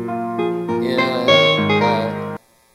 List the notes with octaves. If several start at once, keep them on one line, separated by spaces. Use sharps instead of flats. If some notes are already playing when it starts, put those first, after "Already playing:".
Already playing: A#2 F#3
F4
F3 G#4
A#2 A#4
C4 C5
D#3 C#5
G#2
G#4
A#4